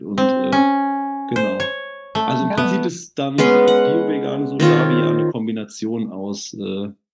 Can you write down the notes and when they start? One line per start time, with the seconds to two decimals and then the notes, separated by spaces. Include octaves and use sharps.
0.18 C4
0.52 C#4
1.36 C5
1.60 C#5
2.15 A3
2.58 B3
3.38 G#3 B3 C#4 C6
3.68 F#5
4.60 D#3 C4 F4 C#5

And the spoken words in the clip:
Und äh, genau. Also im ja. Prinzip ist dann bio-vegane Solavi ja eine Kombination aus äh,